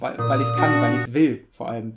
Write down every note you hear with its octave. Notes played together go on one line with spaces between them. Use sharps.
A#2 D#6
D4 F#4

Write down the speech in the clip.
Weil, weil ich es kann, weil ich es will, vor allem.